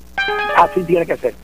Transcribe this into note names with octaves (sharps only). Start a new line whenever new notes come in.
G5
G#4
G#5
D5